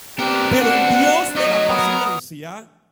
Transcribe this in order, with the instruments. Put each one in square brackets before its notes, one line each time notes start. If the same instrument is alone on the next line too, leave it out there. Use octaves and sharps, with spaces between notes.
[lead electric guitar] B3 C4 [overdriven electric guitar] D4 A#4 [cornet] G4
[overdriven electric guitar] D4 F#4 [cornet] F#5
[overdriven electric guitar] A3 D#4 [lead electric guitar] F#4 C#5 [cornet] D#5
[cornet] B3 [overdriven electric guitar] A#4 [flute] D#6